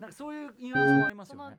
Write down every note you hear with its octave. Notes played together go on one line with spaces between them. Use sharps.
C#3 G5